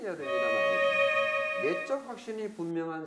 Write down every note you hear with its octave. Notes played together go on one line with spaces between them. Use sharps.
C#5 D#5